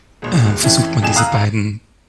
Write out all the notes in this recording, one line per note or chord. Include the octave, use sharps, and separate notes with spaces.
E1 A#1
D1
F2 E3 C#4 E4
E1 F2 E3 G#5 E7
F5 A#5 D#6 E6 F#6